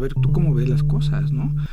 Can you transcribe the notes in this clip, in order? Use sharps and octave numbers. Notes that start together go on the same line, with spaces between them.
C3
D3
D3